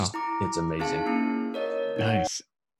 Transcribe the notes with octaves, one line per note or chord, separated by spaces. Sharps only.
E4 A#5 D6
C4 D#4 E4 G#4 F5 A5
A#3 C#4 E4
A#4 C#5 D#5
D#4 C#5 F#5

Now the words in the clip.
just it's amazing. Nice.